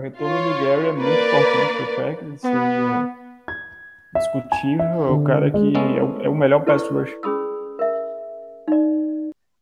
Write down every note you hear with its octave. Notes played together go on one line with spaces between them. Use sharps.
F4 C#5
A#3 A#4 B4 D5
B3
G#6
E5
G#5
E5
D3
G#3
G#3 A3 B3 C#4 A4
E4 A4 B4 D5 C#6
C#4 G#4 B5 D#6 E6
A#4 E5
D#4 D5